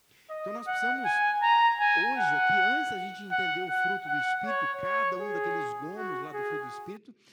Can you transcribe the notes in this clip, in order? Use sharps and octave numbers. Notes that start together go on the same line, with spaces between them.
D#5
F#5
G#5
A#5
G#5
F#5
F#5
F#5
F#5
C#5
C#5
G#4
F#4
G#4